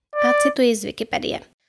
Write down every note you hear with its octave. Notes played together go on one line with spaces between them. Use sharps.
D5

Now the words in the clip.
A cituji z Wikipedie.